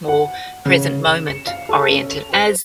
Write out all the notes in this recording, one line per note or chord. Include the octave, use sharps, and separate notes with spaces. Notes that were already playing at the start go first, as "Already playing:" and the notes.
F#5
C#3
E7
C#7
F5
A4
C#4
F7
C5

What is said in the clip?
more present moment oriented as